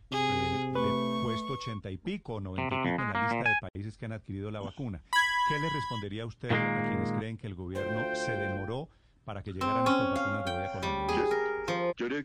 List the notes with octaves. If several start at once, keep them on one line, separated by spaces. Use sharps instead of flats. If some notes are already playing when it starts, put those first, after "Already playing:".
C3 G#4
A3 B4 C#6
C3
C3
F2
G#3
A#3
A#2
G#5
B5 G#6
A#2 D#3 F3 G#3 A#3
D2 F4 C5 G5
C4
C#4
F5
G5
G3
G#4
A#4
F3